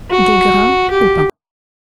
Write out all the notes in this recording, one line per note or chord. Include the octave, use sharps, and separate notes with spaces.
F#4
G4